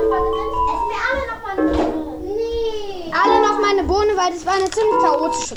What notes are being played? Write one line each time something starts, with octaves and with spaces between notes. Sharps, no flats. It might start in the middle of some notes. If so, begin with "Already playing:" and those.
Already playing: E4 A4 C#5
C6
C#6
B5
A#5
D#4 G4 A#4 C#5
B5
D4 F#4 A#4 A#5
A#5
E4 G4 B4 B5
A#5